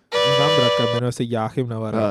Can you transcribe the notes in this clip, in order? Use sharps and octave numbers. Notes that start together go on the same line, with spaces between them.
B4 D5